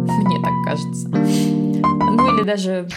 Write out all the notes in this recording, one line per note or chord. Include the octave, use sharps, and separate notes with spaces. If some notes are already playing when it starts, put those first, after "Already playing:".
Already playing: C3 F3 A#3
A#5
B5
B5
D#3 G3 A#3 D4
C6
B5
C6
D6